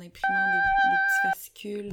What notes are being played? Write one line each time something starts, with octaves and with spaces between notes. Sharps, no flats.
G5